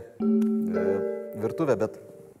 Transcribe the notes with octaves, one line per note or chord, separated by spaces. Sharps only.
A3 G4
G4 A4 A#4 D5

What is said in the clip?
e, virtuvė, bet